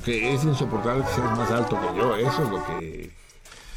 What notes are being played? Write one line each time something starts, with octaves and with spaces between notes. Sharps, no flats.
D3 B3
G2
G3
E3 B3
G2
A3 C#4
G3 B4
A4
C#3 E4 G4
D2 F#4 A4
E3 B3 D4
D3 C#4 E4
G2
E4 G4
F#3
F#3 D4 F#4
G2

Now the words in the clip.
que es insoportable es que seas más alto que yo. Eso es lo que